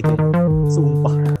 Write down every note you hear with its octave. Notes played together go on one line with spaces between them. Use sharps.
D#3
D#3
F3
D#3
D3